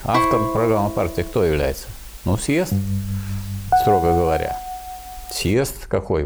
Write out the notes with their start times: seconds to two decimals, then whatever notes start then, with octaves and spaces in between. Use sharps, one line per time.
0.14 E4 C5 C#6
2.71 G2
3.72 F#5